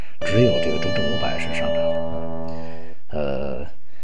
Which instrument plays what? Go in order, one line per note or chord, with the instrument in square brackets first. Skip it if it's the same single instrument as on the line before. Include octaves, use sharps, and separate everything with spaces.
[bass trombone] E2 [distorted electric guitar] D5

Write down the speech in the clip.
只有这个中证五百是上涨的啊。呃，